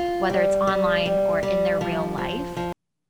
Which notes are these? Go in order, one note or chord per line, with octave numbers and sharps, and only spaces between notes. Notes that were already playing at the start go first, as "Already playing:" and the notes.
Already playing: F4
G3
G3
G3
G3
F3
F3
F3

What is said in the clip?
whether it's online or in their real life,